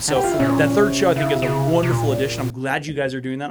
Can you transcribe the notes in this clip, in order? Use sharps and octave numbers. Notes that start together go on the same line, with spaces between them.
G4
F4
E4
A#2 C#4
C3
C#3 E4
C#3
C3
C3
A#2